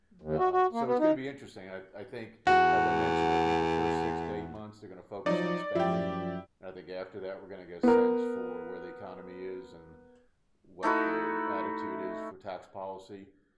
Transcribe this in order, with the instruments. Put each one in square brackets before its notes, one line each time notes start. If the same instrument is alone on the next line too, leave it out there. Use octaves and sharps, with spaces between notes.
[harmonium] D#2
F#4
F#4
A#3
B3
D#4
[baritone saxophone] E2 [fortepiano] F#4
[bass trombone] F3 [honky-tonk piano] F#3 D#4 [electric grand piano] D5
[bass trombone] F#2 [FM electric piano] F3 [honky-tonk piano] E4 G4
[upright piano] B3 A#4
[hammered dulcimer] A3 D#4 E4 F#4